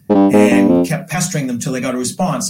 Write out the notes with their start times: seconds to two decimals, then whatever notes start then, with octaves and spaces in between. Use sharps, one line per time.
0.10 G#2
0.14 G2
0.33 G#2
0.51 G2
0.69 F2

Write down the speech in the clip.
and kept pestering them till they got a response.